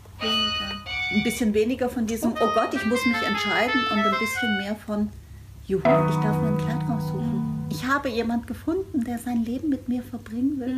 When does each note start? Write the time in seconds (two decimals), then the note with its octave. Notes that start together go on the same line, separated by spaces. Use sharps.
0.19 D#5 F#6
0.85 F#5 D6
2.36 D#5
2.76 G4
2.95 C5
3.14 A4
3.34 G#4
3.68 A4
3.97 E5
4.12 C5
4.36 F#5
5.85 D#3 F#3 B3 E5